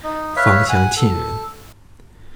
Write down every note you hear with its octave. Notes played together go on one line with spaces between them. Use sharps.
D#4
B4 C#5 E5 F5
F#5 G#5
A4